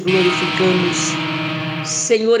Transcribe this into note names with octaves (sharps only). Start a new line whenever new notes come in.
D#3 E3